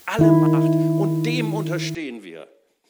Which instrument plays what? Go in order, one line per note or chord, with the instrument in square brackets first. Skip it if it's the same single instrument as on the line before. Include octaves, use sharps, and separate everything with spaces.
[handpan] D#3 E4